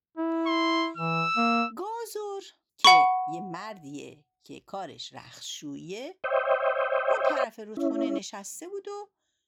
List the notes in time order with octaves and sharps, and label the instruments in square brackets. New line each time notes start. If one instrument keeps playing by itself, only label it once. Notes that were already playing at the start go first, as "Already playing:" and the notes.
[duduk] E4
[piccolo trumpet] C6
[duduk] E3 [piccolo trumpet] E6
[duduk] A#3
[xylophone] F#5 B5 C#6
[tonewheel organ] C5 C#5 D#5 E5 G5
C#4 E4